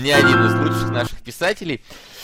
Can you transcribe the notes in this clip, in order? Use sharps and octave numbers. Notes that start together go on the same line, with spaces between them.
A2 F3 C4 G6
F6
E6 G6